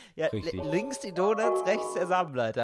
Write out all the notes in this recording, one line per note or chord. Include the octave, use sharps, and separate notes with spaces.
C6
G#4 C#5 A5
D5 F5 C#6 D#6
F#4 A4 A#4 D#5 G#5 C#6
C#4 G#4 B5